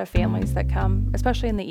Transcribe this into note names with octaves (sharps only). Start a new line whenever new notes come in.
A2
C2
G1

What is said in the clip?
of families that come, especially in the